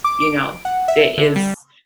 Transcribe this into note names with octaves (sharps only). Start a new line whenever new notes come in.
D6
D7
F#5
E5
D3
G3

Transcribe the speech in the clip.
you know, there is